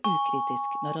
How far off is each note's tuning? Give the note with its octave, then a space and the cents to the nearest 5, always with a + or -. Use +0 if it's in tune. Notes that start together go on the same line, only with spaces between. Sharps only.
G#5 -15 C#6 +0